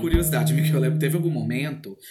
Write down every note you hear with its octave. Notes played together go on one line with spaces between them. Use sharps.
D#3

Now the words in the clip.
curiosidade, amigo, eu lembro, teve algum momento